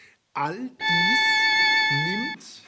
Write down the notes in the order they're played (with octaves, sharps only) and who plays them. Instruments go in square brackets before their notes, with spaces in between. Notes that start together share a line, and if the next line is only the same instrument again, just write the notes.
[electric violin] A5 C#7